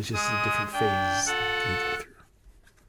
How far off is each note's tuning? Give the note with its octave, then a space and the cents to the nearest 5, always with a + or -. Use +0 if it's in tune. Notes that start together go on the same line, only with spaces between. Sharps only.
G#3 +0 D#6 +20
D4 -30 G5 +0
F4 +35 A4 +0 F#5 +0